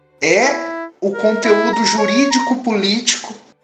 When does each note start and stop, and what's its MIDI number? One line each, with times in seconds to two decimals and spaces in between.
0.41 0.85 64
1.13 1.41 70
1.44 1.70 64
1.73 1.98 82
1.98 2.31 73
2.31 2.50 82